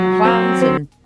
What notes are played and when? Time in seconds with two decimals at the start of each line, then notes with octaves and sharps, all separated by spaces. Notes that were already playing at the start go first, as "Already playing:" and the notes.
Already playing: F#3
0.25 C4
0.62 C4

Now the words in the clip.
plans? And